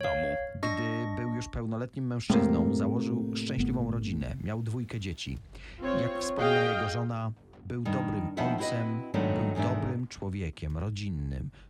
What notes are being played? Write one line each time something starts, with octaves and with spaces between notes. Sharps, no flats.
C#5 F5
D4 D#5 C#6 A#6
A2 C3 G#3 A#3
G1 B3
C4 F4 C#5
F#4 G#4 D#5 F5 G5
G2 D#3
D#2 D#3 F3 B3 E5 F#5
C4 E4 F#4 B4 D#5
G#2 D#3 F#3 A3 B3 D4
E2 G#2 D#3 D4 E5